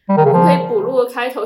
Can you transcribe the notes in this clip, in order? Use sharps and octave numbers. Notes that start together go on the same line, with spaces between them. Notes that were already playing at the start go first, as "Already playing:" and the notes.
G3
D#3
C#3
F3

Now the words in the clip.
我们可以补录个开头。